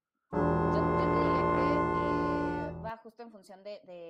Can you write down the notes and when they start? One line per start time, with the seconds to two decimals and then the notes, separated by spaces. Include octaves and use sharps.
0.33 E1 A#1 D4 C6